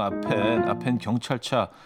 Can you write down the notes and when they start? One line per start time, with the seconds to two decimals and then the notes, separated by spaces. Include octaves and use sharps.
0.10 G#3 D#4
0.26 A#2 E4
0.41 A#2 E4
0.56 F3 F4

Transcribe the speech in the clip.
앞엔, 앞엔 경찰차